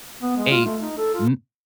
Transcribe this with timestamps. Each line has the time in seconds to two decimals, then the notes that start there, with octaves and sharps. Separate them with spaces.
0.22 B3
0.37 G#3
0.51 F4
0.65 A3
0.81 D#4
0.98 A4
1.14 F4